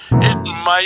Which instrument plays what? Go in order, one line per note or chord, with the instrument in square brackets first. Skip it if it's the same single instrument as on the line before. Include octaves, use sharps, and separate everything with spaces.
[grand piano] F#2 E3 A3 [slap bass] B2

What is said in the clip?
it might.